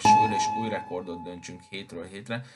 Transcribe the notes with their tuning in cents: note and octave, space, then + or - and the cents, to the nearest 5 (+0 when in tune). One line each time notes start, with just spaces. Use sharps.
A5 -40